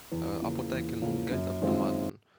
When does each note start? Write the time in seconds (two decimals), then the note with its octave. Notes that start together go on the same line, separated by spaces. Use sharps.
0.12 E2
0.42 C#3 F3 A#3
0.71 E2
1.01 C#3 F3 A#3
1.31 F#2
1.61 D#3 G#3 C4 F4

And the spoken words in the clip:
äh, Apotheken und Geldautomaten.